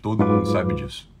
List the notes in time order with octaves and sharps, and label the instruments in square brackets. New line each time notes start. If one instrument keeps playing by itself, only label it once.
[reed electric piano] G#2 F#3 F4 B4 D6